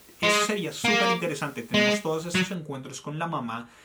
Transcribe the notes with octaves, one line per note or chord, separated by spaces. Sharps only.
G#3
A#3
G#3
F#3